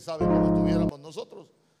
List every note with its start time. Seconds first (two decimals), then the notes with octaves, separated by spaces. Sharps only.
0.20 G#1 G#2 F3 G#3 F4
0.30 D#4